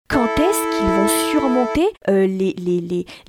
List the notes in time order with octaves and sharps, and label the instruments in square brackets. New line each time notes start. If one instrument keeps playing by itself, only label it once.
[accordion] E4 A4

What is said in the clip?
Quand est-ce qu'ils vont surmonter euh, les,